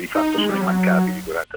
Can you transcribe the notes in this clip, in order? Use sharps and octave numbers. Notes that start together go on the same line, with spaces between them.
D#4
D#4
G#3
G3
F#3